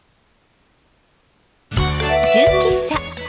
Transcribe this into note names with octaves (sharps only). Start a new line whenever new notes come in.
B4 E5 F#5
F#4